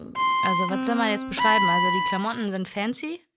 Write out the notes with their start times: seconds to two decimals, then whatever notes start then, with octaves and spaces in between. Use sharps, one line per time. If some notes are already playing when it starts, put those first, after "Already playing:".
0.17 C6
0.71 C4
1.39 B5